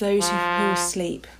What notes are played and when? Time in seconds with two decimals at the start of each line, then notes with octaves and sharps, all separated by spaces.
0.20 F3